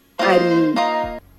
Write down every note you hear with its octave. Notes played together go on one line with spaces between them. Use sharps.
A#3 F4 C5 D#5
A#3 D#4 F4 D#5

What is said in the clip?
ari